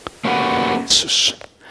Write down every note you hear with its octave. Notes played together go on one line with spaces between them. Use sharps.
A#3 C#4 F#4 G4 A4 B4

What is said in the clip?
Det var Jesus.